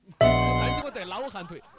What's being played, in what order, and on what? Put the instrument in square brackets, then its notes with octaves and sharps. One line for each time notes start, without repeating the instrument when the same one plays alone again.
[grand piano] A#1 B3 F#7 [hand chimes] D#5 [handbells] E5 [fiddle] F#5 C6